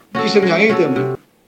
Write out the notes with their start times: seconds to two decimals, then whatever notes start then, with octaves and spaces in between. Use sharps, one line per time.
0.15 C#4 F#4 A4
0.42 G#3
0.69 C#4 F#4 A4
0.96 C3